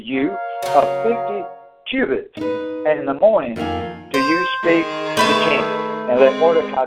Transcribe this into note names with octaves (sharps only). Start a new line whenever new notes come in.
A#4 C#5 F5
C#3 F#3
D#4 B4
F2 D#3 A#3 F5 G#5
C5
D#3 G#4
A3 B4 E5
G#3 C4